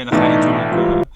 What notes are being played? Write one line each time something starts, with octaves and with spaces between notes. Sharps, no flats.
B1 A2 E3 A3 D4 D#4
G#2 E3 G3 F4